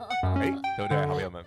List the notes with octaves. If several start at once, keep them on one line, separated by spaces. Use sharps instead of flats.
F#5
F#2
C#4
G5
D3